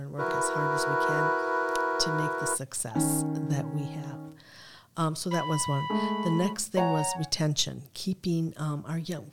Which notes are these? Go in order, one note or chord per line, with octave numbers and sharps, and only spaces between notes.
E4 F#4 A#4 B4
D#3 C#4
B5
G#3 A3
C#5 F#5 G#5 A#5